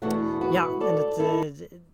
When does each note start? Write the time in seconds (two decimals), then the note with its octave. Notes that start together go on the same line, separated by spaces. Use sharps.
0.02 E2 B2 A3 D4 F#4
0.41 F#4 B4
0.80 A4 D5
1.20 E4 A4